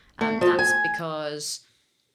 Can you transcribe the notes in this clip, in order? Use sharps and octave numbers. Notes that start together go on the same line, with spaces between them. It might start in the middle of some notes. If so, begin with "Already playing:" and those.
A3
F3
G#5